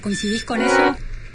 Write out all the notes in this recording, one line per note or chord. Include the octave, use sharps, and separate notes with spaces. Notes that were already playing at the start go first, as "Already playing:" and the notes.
A6
C4 C#4 F#4 A#4 B4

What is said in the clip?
¿Coincidís con eso?